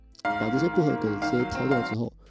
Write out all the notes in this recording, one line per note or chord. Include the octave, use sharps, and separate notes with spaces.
G#2 F5
G#2
D#3
D#3
A#3
D#3
D#3 F5
F#3
C4
C4 F5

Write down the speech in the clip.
把这些不合格的这些挑掉之后，